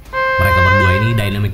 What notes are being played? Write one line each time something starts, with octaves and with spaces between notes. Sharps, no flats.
C5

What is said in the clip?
Mereka berdua ini dynamic